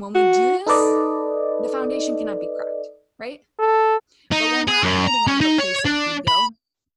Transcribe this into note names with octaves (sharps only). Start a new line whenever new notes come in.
F#4
D#4 A4 B4 D5 D#5
A4
D#4
G#4
F#2
A#5
C#4
D#4
C#5
D4
B5